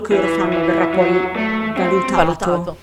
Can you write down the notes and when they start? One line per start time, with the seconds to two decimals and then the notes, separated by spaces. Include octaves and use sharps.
0.12 E3
0.53 E3
0.94 F#3
1.36 A3
1.77 C4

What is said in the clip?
che loro fanno verrà poi valutato. valutato.